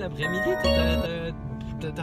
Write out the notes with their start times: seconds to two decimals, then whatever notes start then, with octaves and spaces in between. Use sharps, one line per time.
0.22 C5 D#5 F#5 A#6
0.46 D#4 B4
0.64 D2 A#3 C#5 F7
0.79 A4